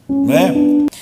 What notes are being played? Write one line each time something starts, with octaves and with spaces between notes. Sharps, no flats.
C#4
B3
D4